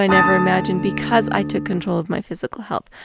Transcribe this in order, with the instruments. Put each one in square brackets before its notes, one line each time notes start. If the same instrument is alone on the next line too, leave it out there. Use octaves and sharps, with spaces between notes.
[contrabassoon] D2 [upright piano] A5 D#6 A6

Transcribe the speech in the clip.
I never imagined because I took control of my physical health.